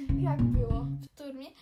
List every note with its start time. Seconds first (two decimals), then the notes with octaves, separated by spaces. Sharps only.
0.09 C#3
0.39 A#2
0.54 A#2
0.70 C#3